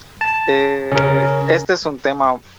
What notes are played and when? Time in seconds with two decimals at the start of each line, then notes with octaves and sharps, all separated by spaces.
0.21 A5
0.92 C#3 C#4 A#4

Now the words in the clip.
eh, este es un tema